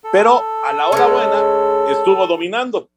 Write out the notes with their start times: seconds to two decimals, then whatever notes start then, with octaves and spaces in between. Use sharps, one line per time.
0.04 A4
0.92 G#3 B3 C#4